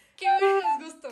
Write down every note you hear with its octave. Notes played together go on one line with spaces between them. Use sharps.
G5
G4
A5